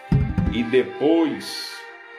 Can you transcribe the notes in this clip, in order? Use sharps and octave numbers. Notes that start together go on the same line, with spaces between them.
C#3
A3
D#4
F3
D#4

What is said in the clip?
e depois